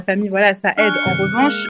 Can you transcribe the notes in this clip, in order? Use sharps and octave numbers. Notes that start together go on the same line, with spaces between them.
D4 G#5 C#6 F6 F#6
C#7
G2 C3 D#3
G#3 A#3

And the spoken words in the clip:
famille, voilà, ça aide. En revanche,